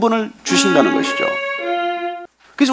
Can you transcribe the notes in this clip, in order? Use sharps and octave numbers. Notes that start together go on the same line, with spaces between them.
C#4
C#5
F4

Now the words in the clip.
분을 주신다는 것이죠. 그래서